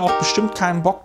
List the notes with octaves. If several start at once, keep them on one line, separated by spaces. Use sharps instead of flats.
D#4 G4 A#4